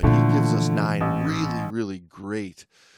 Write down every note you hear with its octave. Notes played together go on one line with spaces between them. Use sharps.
A#2 D3 E3 F3 A3
A1